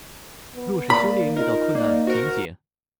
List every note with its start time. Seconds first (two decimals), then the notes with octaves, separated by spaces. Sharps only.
0.55 B3
0.90 A#3 D5 B5
1.37 D#4 F4 A#4
1.75 A#3 D5
2.07 F#4 A#4 C5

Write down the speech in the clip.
若是修炼遇到困难瓶颈，